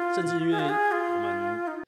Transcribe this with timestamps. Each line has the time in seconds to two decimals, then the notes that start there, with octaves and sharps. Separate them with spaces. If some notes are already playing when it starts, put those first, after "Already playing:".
Already playing: F4
0.51 G#4
0.59 F4
0.69 G#4
0.92 F4
1.67 D#4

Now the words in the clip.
甚至因为我们